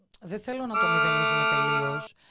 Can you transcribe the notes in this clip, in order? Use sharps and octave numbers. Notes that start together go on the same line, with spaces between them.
A3 D6 F6